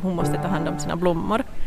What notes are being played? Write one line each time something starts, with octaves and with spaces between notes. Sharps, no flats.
A#1 D3